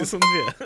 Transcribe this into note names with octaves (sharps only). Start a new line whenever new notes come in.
C6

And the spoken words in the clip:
no, są dwie.